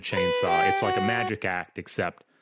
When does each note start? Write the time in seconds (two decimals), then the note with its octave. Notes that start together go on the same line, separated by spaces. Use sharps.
0.13 B4
0.48 G4
0.83 F#4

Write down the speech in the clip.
chainsaw. It's like a magic act, except